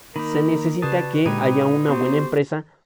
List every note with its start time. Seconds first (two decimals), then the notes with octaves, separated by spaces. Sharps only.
0.16 D#3 A#3 D#4 A#4 B5
0.82 C#3 F#4 B4 D5 A5 D#6
1.26 A#2 D3 G#3 D#4 G4 B4 G#6
1.88 B3 F#4 G4 C5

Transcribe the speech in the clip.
Se necesita que haya una buena empresa